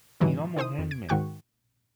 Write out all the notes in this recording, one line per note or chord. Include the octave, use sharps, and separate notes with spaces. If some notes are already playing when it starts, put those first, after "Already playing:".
G#2 B2 D3 E3 F#3 G3
D#3 E4 C5 C6 D#6
F2
G#6 D7
G#2 D#3 F#4 G5 C#6 F#6